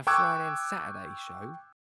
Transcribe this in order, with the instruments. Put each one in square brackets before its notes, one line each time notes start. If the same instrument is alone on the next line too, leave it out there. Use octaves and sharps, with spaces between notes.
[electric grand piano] G5 C#6 D6 E6 F#6 G#6